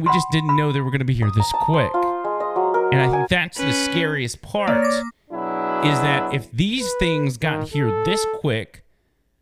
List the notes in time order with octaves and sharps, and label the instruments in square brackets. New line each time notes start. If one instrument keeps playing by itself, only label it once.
[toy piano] F#5 B5 C6
B5
[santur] D#6
A#5
A5
C5
F4
G#3
D#5
F#3
A#4
D6
G#5
[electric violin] C#4 B4
[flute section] C5
[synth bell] A#3 [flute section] C#5 D5
[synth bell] D6 A#6
[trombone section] B2 F#3 D4 E4 G#4
[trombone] B4
D#3
A4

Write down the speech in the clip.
We just didn't know they were going to be here this quick. And I think that's the scariest part is that if these things got here this quick,